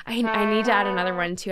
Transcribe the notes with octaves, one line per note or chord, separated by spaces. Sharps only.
A3
B3